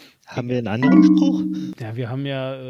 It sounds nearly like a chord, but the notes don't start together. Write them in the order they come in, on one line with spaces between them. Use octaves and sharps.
C4 F#3 D#4 D4